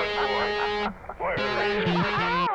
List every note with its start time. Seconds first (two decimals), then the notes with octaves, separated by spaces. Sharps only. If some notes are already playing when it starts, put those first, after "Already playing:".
Already playing: G#3
1.38 G#3
1.86 F3
2.03 G#3
2.18 F3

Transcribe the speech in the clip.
it, boy. Where is it? Where's the Ow!